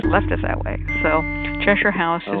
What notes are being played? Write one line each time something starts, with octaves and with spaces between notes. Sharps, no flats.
F#1 D#2 D#4 F4
D4 C7